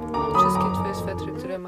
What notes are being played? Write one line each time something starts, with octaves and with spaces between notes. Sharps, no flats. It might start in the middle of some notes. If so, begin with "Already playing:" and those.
Already playing: D#2
D3 A#5 D6
F#3 B5 D#6
F#1 A#5 D6
F#1
F2
D#3